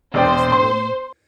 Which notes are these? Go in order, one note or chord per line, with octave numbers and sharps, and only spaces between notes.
E1 C5 D5 G5
C6